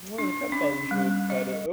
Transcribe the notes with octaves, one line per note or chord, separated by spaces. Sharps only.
D4
C#4
G3
D#5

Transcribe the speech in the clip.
Mano, não quero falar do jogo, cara.